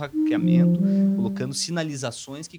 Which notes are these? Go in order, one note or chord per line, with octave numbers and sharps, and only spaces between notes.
D#4
F3
G3